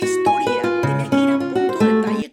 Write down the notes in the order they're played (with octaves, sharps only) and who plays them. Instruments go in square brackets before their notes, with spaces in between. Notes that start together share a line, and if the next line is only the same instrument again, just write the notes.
[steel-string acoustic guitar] F#4
G#5
B4
F4
C#3
C#4
F4
F#4
C5
A3
G#3